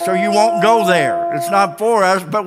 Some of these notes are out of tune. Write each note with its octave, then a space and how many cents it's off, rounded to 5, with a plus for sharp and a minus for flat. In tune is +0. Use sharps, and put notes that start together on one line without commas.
F4 -35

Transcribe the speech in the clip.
So you won't go there. It's not for us, but